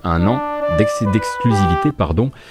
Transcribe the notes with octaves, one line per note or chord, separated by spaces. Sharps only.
D4
D5
B4
G4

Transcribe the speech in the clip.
un an d'exclusivité pardon,